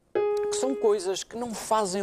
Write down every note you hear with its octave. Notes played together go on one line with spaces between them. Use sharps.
G#4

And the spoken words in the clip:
Que são coisas que não fazem.